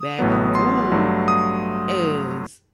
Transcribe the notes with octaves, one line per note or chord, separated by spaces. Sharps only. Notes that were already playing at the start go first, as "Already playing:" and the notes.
Already playing: D#6
A1 A2 F#3 B3
C6
G2 F#3 A3
D#6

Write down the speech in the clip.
back and cool is